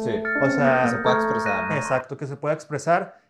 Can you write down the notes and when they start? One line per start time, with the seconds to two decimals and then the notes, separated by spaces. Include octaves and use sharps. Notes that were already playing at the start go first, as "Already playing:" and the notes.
Already playing: A3
0.25 F6 A6 C#7
0.35 D4
0.42 C#4
0.49 C4
0.58 B3
0.64 A#3 D#6 G6 A#6
0.85 A#3
1.04 A3 A#5 C#6 F6 G#6
1.46 F#6 A#6 D#7
1.85 C6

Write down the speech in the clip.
Sí. O sea... Que se pueda expresar, ¿no? Exacto, que se pueda expresar.